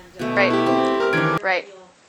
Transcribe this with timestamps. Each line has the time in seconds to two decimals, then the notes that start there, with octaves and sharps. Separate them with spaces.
0.19 B2 A3
0.50 E4 G4
0.66 C4
1.00 A#4 F6
1.13 D#3 E3 D4 G#6 D7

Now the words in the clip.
Right. Right.